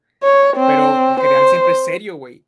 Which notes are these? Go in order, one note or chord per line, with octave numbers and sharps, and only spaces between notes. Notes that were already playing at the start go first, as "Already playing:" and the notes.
C#5
C4
C5